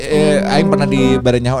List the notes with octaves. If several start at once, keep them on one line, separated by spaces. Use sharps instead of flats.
G3
G3
B3